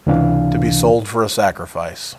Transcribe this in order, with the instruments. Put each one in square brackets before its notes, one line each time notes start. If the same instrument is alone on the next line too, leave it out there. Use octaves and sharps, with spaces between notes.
[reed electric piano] C#2 C3 E3 D4 F5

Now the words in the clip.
to be sold for a sacrifice.